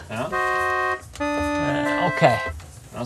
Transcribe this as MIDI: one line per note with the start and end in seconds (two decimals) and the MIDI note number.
0.32 0.93 66
0.32 0.93 72
0.32 0.93 75
1.20 2.13 62
1.20 1.69 87
1.85 2.48 72
1.85 2.48 76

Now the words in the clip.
Ja. Eh, OK. Ja,